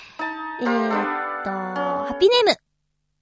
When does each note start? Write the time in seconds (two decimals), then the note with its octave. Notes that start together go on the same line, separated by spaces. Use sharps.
0.19 D#4 A5
0.65 G4 A#4 C5 F5
0.90 B3 D4 A4
1.76 C#4